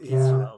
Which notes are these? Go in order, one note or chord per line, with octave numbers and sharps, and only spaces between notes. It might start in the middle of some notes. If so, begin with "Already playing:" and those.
C3